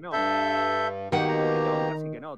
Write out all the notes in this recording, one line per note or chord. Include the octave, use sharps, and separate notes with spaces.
G2 A4 E5 G6
B2 D#3 A#3 G4 F#5
A#5